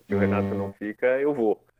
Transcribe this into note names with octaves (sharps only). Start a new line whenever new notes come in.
G2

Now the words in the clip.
Se o Renato não fica, eu vou.